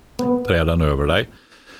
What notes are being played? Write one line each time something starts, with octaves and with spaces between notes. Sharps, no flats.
B3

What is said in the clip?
Trä den över dig.